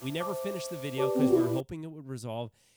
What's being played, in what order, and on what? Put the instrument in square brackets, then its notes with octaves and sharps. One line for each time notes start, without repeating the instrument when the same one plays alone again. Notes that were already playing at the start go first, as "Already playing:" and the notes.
Already playing: [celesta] C5 E5 A5 D6
C5 E5 A5 D6
G4 B4 D5 A5 D6
[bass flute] C4
F#4
E4